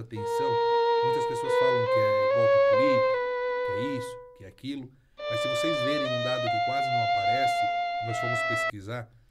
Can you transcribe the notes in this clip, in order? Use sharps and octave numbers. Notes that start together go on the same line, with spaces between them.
A#4
B4
C5
C#5
C5
B4
D5
D#5
F5
E5